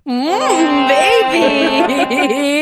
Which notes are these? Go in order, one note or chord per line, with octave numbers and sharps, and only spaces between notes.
C3 D#3 G#3 C4
C#3 G#3 A3
C4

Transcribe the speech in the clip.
Mm, baby.